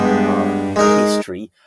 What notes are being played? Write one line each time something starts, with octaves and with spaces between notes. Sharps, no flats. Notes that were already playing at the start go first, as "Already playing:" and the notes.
Already playing: G2 G#3 B3 G4
G#3 D#4 A#4